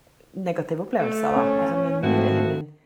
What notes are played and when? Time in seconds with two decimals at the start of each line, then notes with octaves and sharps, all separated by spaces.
1.00 A3
1.34 C#4
2.03 G#2 F3 A3 C4 E4 F#4